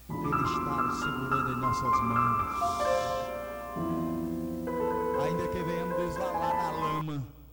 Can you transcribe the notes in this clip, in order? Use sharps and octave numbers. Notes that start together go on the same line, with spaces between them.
E2 B2 G#3 D4 F4 B5
D6
E6
C6
D6
E6
F6
E6
C6
C6
D6
D6
E6
D6
F5
D5
C5
F2 E3 B3 E4
B4
A4
B4
C5
B4
C5
C5
D5
G#5
A5
B5
B5
C6